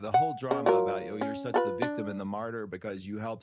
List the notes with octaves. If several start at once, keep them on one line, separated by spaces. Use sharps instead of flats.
F#5
C#3
F#3 F4 A#4
C#4
F4 A4 B4
D4